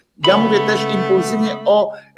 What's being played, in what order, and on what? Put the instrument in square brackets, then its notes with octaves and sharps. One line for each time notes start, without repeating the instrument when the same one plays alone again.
[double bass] C#3 G#3 [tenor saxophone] A3 [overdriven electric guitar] B3 [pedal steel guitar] B5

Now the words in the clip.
Ja mówię też impulsywnie o,